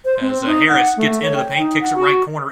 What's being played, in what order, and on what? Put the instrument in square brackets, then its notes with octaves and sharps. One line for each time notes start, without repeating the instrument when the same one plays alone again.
[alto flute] C5
C4
D#4
F#5
A3
C#5
G5
D#4
F#5
F#4